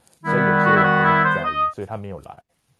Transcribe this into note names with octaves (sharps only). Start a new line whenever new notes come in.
D#3 G3 B3 E4
F#4
E4
F#4
E4
C5
D#5